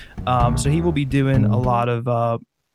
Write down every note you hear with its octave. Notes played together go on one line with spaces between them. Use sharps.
F#2
A#1 D3
D#2
E3
A2 G#3
G3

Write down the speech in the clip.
Um, so he will be doing a lot of uh,